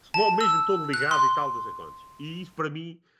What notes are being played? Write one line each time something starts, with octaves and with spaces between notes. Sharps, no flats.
A5
E6
F#6
C6